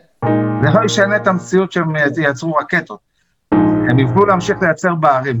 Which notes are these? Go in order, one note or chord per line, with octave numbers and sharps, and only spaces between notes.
A#2 G#3 D#4
A#1 G#2 F3 G#3 D#4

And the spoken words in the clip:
זה לא ישנה את המציאות שהם ייצרו רקטות. הם יוכלו להמשיך לייצר בערים.